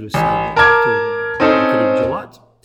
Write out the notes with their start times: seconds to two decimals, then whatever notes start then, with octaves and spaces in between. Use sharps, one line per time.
0.14 A1
0.56 A#4 A5 A#5 D6 G#6
1.40 C4 C#4 D#4 A4 C5